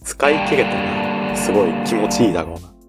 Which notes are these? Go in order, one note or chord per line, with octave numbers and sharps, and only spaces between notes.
D3 G3 A#3 D4 F#4 G5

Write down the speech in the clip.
使い切れたが、すごい気持ちいいだろうな。